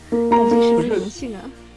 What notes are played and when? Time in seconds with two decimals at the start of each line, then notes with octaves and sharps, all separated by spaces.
0.12 A#3
0.31 A#3 A#5
0.51 A#3